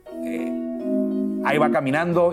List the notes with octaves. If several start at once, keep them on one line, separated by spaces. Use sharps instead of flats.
B3 E4 E5
G#3 C4 D#4 F#4 D#5
A#3 C#4 F4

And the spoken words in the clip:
eh, ahí va caminando.